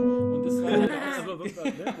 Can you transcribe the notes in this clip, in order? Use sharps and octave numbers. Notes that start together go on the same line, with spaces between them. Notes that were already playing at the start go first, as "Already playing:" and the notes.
Already playing: B3 B4
G#2
B3
G#3 B3 G#4